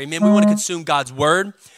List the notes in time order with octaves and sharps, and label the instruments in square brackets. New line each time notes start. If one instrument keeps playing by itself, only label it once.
[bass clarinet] G#3